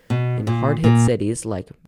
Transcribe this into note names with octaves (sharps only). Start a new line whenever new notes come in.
B2
A#2
A#2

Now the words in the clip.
in hard hit cities like